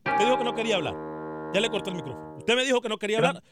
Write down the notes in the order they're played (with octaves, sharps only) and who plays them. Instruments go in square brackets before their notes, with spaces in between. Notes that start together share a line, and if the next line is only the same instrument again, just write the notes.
[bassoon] D#2 [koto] C#4 G4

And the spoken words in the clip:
Usted dijo que no quería hablar. Ya le corté el micrófono. Usted me dijo que no quería hablar.